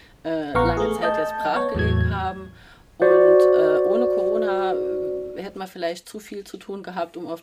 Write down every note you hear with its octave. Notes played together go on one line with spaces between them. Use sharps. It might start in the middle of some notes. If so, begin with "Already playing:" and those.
A1 B3 F5 F#5 A#5 C#6
A3 G#4
D#5 A5 G6
B3 C#5
E2 A2 F#3 G#6
F#4 C5 D5